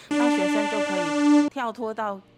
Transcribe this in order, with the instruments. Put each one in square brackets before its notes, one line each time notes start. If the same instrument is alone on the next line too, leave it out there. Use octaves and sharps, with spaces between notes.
[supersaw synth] D4